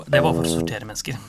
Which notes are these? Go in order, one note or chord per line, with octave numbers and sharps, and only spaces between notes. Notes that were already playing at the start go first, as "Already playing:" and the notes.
E2 D5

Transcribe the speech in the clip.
det var for å sortere mennesker.